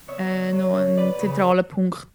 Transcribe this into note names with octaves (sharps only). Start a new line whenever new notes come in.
B3 C#5 E5
D3
F#3
D3
B3 B4 D5
C#3